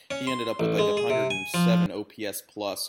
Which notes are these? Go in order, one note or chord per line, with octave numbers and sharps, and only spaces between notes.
C#4
C6
A1
G#3
G#4
C3
G#5
F3